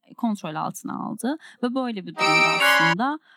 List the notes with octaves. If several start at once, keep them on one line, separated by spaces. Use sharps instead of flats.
D#4 G4 E6 D7
C#4 D5 B5 C6 F#6 C#7 F7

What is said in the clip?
kontrol altına aldı ve böyle bir durumda aslında